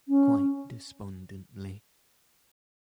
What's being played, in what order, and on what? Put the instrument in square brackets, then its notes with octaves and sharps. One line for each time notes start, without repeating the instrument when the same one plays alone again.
[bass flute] C#4